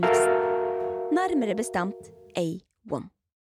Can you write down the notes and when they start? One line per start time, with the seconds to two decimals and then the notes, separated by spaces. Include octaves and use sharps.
0.03 F#4 A4 A#4 E5 F5